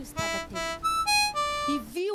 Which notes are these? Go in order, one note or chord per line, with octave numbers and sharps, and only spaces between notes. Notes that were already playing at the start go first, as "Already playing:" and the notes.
E4
E4
E6
G#5
D5